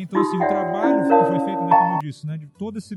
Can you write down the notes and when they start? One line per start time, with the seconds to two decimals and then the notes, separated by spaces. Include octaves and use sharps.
0.15 D#4 F4 G4 C6 D#6 E6
0.40 C#5 D5 E5 F#5 G5
0.82 C#4 E4 C5 D5
1.10 A#4 C#5 F5 A5 D#6
1.71 D#5 F5 G5 A5 A#5 C#6